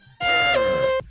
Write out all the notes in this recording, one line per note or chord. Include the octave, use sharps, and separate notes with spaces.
F5
C5